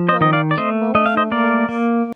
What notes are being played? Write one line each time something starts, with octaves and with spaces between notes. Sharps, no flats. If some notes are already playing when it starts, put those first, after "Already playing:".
Already playing: F3
C5 D#5
D#3 D#5
D5 F5
D5
A3 C5 D#5
A3 D#5
F5
C5 D#5
A#3 A#4 D5
A#3